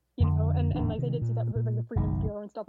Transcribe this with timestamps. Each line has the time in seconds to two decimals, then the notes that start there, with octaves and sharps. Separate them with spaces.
0.20 F2 D3
0.75 D1 E2 G#2 D4
0.98 C3 D#3
1.21 A#2
1.55 A#2
1.96 F#1 B1 C3 D#3